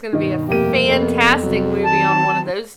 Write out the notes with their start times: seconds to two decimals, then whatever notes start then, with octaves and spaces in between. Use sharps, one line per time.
0.13 G2 B2 D#3 D#5
0.49 F1 A#3 G4 D#7
0.84 F2 B3
1.43 C3 F#3 G3
1.84 D#3 C4 D#4 A5